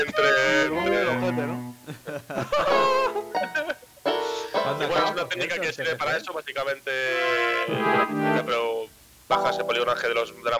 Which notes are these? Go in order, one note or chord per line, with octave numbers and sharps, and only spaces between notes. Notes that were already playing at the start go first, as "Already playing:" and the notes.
D#5
D#4
F4
B2
A3 F4 G#4 B4
F#5 A#5
D4 E4 F#4 A4 A#4
G3 A3 B4 C5 E5
D#3 F4 G4 B5
F4 E5
G#3 A3 E4 G4 G#4
D#3 A3 D4 G4
E3 G3 B3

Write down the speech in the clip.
entre. El valle del ojete, ¿no? ¿Cuándo Y bueno, es una técnica que sirve para eso, básicamente. No voy a profundizar, pero bajas el poligonaje de, los, de la